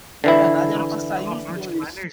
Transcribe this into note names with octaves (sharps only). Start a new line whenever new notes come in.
D3 E3 E4